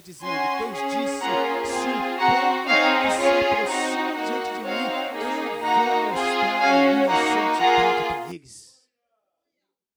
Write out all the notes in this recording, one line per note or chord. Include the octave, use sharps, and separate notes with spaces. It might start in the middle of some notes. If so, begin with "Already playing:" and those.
C#4 F#4 G#5 C6
C#4 G#4
A#3 C#4 F4 G#4 F#5 A#5
C4 F4 G#4
C4 F#4 F#5 A#5
C4 D#4 G#4 C#5 F5
C#4 F4 G#4 C#5
C4 D#4 F#4
A#3 D#4 F#4
C4 D#4 F#4 C#5 F5
A#3 D#4 G#4
A#3 D#4 F#4 F#5 A#5
C4 F4 G#4
C#4 F#4 F5 G#5
A#3 D#4 F#4 F#5 A#5
A#3 F4 G#4 F#5 A#5